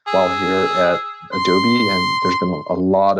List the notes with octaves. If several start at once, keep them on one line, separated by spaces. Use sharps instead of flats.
G#4 E6
C6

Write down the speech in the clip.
while here at Adobe, and there's been a lot